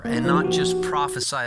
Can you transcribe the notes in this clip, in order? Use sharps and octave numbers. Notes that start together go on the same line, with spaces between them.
A#3
D#4
F3
G4
F#4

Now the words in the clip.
and not just prophesy